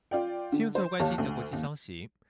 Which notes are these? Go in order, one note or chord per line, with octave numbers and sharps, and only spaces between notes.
F4 D5 G5
D3
C5
D#2 G4 C#5 F5 A5
D2
D#2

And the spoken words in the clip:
新闻最后关心一则国际消息：